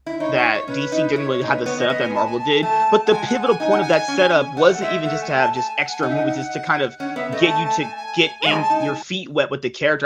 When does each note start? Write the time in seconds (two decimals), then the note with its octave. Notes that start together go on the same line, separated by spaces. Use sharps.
0.06 E4
0.20 D#4 C#5
0.36 C#5
0.52 C#5
0.68 C#4 B4
0.92 D#4
1.16 E4 C#5
1.33 C#5
1.41 D#4
1.49 B4
1.65 B3 C#5
1.78 D#5
1.89 B3 D#5
2.02 G#5
2.14 A5
2.26 G#5
2.38 A5
2.50 G#5
2.63 A3 A5
3.06 F#5
3.11 G#3 G#5
3.27 F#5
3.44 G#5
3.59 D#4 G#5
3.70 F#5
3.81 G#5
4.08 C#4
4.56 A3 F#5
4.69 A3
4.82 G#3 E5
5.05 A3 F#5
5.21 G#5
5.37 A5
5.55 A5
5.66 G#5
5.78 F#5
5.90 G#5
6.02 D#4 F#5
6.10 E5
6.15 F#5
6.27 F#5
6.38 F#5
6.99 C#4 F#5
7.16 B3 E5
7.32 A3 D#5
7.42 G#5
7.48 A5
7.64 A5
7.80 G#5
7.97 G#5
8.45 G#3 G#5
8.62 A5
8.70 D#4
8.79 G#5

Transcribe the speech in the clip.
that DC didn't really have the setup that Marvel did, but the pivotal point of that setup wasn't even just to have just extra movies, just to kind of get you to get in your feet wet with the character.